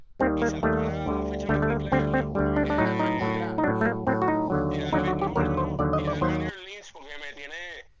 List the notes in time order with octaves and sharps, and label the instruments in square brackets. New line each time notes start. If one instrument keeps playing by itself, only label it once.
[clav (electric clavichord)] D#2 D#3 G3 C4
A#3
D#2 D#3 G3 A3
D2 D3 G3
D2 D3 G3 A3
A3
A#3
D2 D3 G3 C4
C4
D2 D3 G3
D4
D4
A2 F#3 D#4
D#4
A2 F#3
D#4
A2 F#3 D4
A3
A#3
A2 F#3 C4
F#4
D#4
D#2 D3 F#3
D#2 D3 F#3 D#4
F#4
G4
D#2 D3 F#3 A#4
C5
D#2 D3 F#3 D5
D#5
D5
D#2 D#3 F#3 C5